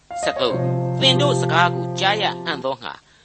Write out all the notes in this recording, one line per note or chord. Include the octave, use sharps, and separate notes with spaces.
F5
D#5
C#5
C3 F3 C5
C3 F3
G4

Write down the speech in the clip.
73 သင်တို့စကားကိုကြားရအံ့သောငါ